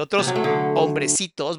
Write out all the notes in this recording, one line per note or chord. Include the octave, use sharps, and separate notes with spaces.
C3
F#3
A3
D3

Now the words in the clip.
otros hombrecitos